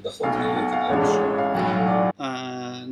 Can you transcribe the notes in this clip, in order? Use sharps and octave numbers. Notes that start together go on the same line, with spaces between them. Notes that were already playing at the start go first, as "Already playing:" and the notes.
B1 B2 A3 F5
F#5
F#5
F5
A1 A2 G#3 D4 C#5
C#5
C#5
F5
B1 A2 F#3 F#5
F#5
F5
D5